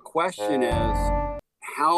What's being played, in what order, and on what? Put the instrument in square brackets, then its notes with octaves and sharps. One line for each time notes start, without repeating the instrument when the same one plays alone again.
[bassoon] G#2
[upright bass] F#1 E2 [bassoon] D4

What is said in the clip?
question is, how